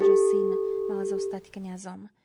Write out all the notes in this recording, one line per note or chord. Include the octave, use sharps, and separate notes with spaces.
G4 A4